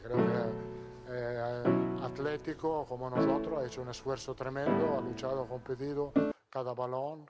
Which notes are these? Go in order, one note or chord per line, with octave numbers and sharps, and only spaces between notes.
B2 F#3 A3
B2 F#3 C#4 E4
E3 A3 C#4 E4
A2 G3 B3 E4
A3 D4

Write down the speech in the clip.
Creo que eh, atlético como nosotros, ha hecho un esfuerzo tremendo, ha luchado, ha competido cada balón.